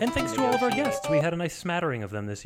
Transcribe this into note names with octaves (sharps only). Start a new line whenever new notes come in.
E4
E4
A4
G5
G5
C#5
D4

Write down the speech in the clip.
And thanks to all of our guests, we had a nice smattering of them this